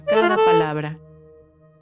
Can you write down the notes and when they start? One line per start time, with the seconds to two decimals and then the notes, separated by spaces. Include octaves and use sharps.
0.08 D5
0.15 A4
0.22 F4
0.29 F#4
0.37 A4